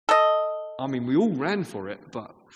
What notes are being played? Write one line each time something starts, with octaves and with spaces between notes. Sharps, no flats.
A4 D#5